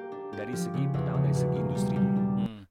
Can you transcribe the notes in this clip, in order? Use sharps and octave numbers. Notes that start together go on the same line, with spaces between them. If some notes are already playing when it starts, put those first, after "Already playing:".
Already playing: A#3 G4
D4
G4
F3
C#3
E2
C#3
B2
A#3
G3
G3
D4